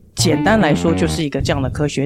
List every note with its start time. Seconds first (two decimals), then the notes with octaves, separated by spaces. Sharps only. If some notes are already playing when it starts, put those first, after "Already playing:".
0.19 A#2
0.33 D4
0.45 G1
0.61 D#3
0.74 F2
0.88 F#2
1.05 D#2